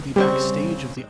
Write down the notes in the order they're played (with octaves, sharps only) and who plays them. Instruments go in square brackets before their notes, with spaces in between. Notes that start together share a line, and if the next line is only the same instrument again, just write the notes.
[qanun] C#3 C4 C#6 [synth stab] G3